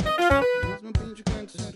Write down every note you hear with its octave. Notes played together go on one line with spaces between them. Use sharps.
D#5
F4
C#4
B4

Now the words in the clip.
Mismo pinche cuento